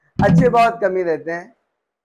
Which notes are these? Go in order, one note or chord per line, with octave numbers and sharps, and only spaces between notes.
B3
E3
F4